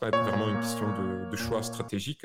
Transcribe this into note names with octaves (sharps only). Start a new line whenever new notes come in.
A#2 C#5
A#3
A#3
A#2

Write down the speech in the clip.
pas vraiment une question de, de choix stratégique.